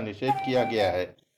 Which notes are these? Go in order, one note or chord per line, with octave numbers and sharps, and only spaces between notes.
G#5
G5
G5
F#5